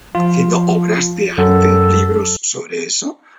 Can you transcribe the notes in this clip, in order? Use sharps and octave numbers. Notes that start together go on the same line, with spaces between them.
F3 F4
F#2 A4